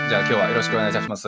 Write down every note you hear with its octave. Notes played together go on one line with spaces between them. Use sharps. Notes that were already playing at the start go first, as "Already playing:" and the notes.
Already playing: D3 D5 F#5
A3
E3
A3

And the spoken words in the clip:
じゃあ今日はよろしくお願いいたします。